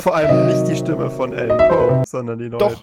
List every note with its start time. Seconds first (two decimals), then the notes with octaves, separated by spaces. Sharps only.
0.23 E5
0.29 C3 D#3 F#3 D#5
1.50 D#5
1.59 E5
1.70 C5
1.80 B4
1.89 C3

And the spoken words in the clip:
Vor allem nicht die Stimme von Alan Pope, sondern die neue Doch.